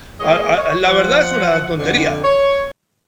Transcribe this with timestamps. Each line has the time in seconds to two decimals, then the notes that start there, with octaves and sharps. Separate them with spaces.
0.20 E3 G#3 A#3 G#4 C#5 D#5
0.59 C#5
0.85 F3 F#5
1.79 F2 D3
2.24 C#5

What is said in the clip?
la verdad es una tontería.